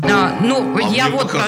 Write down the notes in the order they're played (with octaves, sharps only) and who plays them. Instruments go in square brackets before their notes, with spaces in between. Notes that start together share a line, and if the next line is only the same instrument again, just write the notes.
[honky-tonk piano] D2 C3 G#4 C#5 G5 D7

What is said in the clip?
А, ну, А я вот про